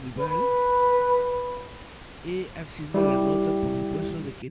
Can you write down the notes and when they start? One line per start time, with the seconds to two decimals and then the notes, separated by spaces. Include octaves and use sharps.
0.19 B4
2.94 G3 E4 G4